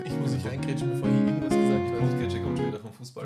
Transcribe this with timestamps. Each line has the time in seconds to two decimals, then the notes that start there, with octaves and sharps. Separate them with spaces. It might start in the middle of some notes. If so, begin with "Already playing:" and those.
Already playing: F#4
0.10 D#3 A#3 C#4
0.34 F#2
0.58 D#3 A#3 C#4
0.81 C#3 F4
1.04 G#3 C#4 D#4
1.27 C#3 D#4
1.42 D#4
1.51 G#3 C#4 F4
1.74 F#2
1.98 C#3 F3 B3
2.22 F#2
2.45 C#3 F3 B3
2.59 G#4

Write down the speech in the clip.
ich muss mich reingrätschen, bevor hier irgendwas gesagt Die wird. Blutcatcher kommt schon wieder vom Fußball.